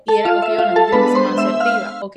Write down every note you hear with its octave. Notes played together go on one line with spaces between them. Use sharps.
A4 A5
F4 F5
E5
F4 F5
A4 A5
G#3 B3 D4 B4 B5
C5 C6
E5 E6
F5 F6